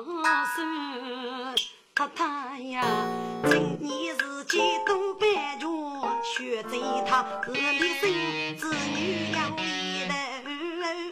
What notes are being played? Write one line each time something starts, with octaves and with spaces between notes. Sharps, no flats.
A#5 B5 D#6 F#6 G#6 A#6
A#1 F#4
D3 F3 D4
C5
G#4 C5 A5
G#5
A#4 G#5 A#5
A3 F4
G3 C4 G4 F#5
D5
B4 E5 G5
G3
C#4
D#3 D#4
D#2 G#2
F#3